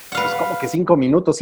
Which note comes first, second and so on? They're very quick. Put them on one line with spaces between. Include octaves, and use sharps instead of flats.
F#5 F5 B4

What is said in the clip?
pues como que cinco minutos.